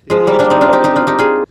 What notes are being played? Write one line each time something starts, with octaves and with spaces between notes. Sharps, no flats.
F3 G#3
G3 A#3
A#3 D4
C4 D#4
D4 F4
D#4 G4
D#4 G4
D4 F4
D#4 G4
F4 G#4